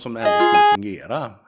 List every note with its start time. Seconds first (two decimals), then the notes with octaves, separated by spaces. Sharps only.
0.25 G#4 D#5
0.40 F4
0.54 G#5